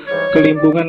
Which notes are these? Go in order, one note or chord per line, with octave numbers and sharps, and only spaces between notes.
G#2 E3 G3 C#5
D#3 D5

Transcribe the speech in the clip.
kelimpungan.